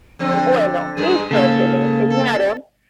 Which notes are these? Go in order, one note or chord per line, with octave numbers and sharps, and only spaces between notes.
D3 F3 C4
G2 G#3 G#4
G#2 C#3 A#3 A4
A4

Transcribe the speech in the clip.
y bueno, eso que me enseñaron,